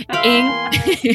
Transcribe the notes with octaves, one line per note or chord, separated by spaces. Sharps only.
C2 E5 F5 G5 B5 C6
E2 A#3 G#5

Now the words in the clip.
en